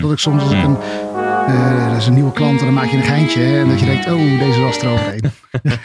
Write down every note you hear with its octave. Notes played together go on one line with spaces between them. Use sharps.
D2 G3
G#2
G#3 A#3 F#4
C#2 C#3 F3 C#4 F#4
A#3
G#4
E4
G2
F#4
G4
A#4
D4